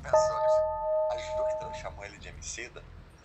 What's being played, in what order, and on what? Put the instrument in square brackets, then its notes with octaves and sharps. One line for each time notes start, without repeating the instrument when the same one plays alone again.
[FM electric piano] D#5 A5